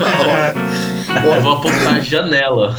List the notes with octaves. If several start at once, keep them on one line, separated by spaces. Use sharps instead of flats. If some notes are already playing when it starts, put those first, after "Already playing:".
C#5 A#5
C3 F#3 A3 A#3
C2 A2 F#4 F#5
C3 F#3 C#4 D#4 G#4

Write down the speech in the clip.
Eu vou apontar janela.